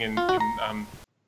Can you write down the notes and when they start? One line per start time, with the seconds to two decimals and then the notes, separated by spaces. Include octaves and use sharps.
0.17 F4
0.29 F#4
0.40 A#5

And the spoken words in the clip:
in in um,